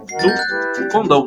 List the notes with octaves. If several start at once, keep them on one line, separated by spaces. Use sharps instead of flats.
F#4 A#4 D#5 F#5 C7
A6
G6
F#6
E4 G4 B4